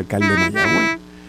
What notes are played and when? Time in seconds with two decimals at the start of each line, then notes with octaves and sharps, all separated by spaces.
0.20 E4
0.29 D#4
0.37 E4
0.56 G4
0.65 E4